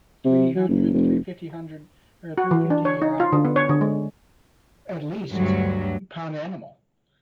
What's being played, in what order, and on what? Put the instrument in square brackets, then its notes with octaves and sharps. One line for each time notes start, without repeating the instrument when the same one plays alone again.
[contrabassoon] C3
F#3
F#1
F1
[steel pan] F#4
E3
D4
C#5
D#4
F4
D3
B3
C#5
D3
G#3
[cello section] D2 G2 F#3